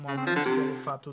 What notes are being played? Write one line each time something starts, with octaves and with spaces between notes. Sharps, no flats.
C#3
C4
F3
D3
C3